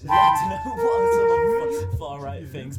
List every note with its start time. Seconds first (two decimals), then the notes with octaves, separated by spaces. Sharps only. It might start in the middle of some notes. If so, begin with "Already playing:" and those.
0.09 G5 A5 B5 C6
0.32 A5
0.77 A#4